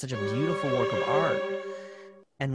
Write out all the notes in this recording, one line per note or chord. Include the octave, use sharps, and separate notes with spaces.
G3 C#5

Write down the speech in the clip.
such a beautiful work of art. And